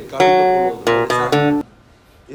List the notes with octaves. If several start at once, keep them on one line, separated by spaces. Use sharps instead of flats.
F#3
A#2
B2
D3